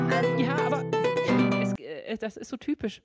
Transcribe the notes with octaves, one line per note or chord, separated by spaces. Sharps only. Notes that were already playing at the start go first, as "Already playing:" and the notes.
Already playing: C3 E3 B3
C5
B4
A4
A4
B4
B4
B2 G3 B3 C5
D5
D5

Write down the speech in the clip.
Also Ja, aber es, äh, das ist so typisch.